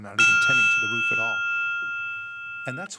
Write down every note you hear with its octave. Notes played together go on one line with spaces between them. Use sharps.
F6 E7